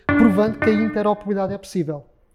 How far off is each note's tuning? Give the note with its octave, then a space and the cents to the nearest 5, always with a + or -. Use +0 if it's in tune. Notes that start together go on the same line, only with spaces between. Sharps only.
D4 -25
D4 +40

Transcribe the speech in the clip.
provando que a interoperabilidade é possível.